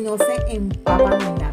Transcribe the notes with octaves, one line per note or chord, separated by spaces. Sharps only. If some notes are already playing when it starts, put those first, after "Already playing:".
Already playing: A3
D5
D#3 G3 C4 D5
C5
D5